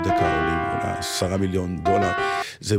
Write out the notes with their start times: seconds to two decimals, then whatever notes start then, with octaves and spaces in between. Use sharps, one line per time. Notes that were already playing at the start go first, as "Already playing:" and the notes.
Already playing: E4
0.09 F4
0.19 G4
0.25 F#4
0.40 G4
1.85 F4
2.02 F#4
2.18 G4